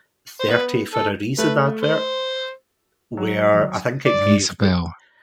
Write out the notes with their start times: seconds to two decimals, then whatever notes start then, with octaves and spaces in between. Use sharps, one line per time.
0.40 C5
0.49 B3 B4
0.93 A4
1.38 A3 B4
1.83 C5
3.17 F#3
4.06 D5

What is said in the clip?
thirty for a reason advert, where I think it Rings gave a bell.